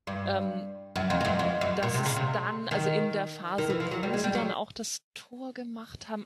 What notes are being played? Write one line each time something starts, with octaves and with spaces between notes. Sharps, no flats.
G2
F#2
F2
F2
F#2
F2
F#2
A#2
C3
C#3
C3
D#3
D#3
E3
F3
F#3
G3
G#3
G3
F#3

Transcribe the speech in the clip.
ähm, dass es dann, also in der Phase, wo sie dann auch das Tor gemacht haben,